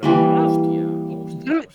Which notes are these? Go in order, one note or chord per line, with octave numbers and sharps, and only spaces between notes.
E3 G3 A#3